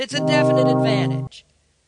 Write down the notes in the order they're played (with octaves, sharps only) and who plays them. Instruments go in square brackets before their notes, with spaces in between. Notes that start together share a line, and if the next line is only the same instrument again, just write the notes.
[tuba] C3 [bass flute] D#3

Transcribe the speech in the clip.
It's a definite advantage.